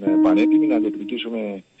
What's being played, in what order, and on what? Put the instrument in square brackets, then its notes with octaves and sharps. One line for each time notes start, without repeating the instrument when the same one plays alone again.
[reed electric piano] D#4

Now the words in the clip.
πανέτοιμοι να διεκδικήσουμε